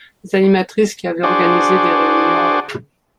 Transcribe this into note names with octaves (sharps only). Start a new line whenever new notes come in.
D4 F#4 G#4 C5 D5